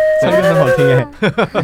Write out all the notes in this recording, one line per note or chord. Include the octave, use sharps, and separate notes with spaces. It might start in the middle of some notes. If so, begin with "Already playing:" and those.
Already playing: D#5
D#5
D5
C#5
C5
B4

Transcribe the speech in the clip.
唱歌很好听哎。